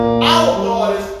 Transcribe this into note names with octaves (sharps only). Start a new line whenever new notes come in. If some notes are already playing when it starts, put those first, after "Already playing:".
Already playing: A#2 A#3
G3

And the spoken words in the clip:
our God is